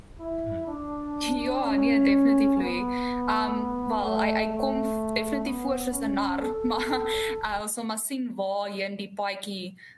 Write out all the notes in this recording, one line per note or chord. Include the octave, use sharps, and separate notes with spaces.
E4
D4
C#4
B3
A3
A3
B3
C#4
A4
A4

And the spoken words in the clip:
Hmm. Ja, nee, definitief Louis. Um wel, hy hy kom definitief voor soos 'n nar, maar uh, ons sal maar sien waar hy in die paadjie